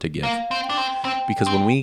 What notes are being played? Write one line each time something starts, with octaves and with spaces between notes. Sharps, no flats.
A#3 F5
C4
G5
D4
C4
C4 G5
C4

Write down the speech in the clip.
to give. Because when we